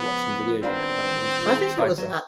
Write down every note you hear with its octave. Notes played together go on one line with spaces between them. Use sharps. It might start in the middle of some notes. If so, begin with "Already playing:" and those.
Already playing: C#3 F3 G#3 B3
D#3 G3 B3 C4 D4 F4
F#3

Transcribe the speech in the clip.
watched some videos on it or something. It was I really think it was at